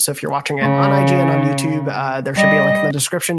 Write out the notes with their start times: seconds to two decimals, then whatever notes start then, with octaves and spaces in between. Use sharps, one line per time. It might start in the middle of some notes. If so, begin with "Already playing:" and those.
0.61 C#3
2.36 G3 D#5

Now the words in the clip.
So if you're watching it on IGN on YouTube, uh, there should be a link in the description.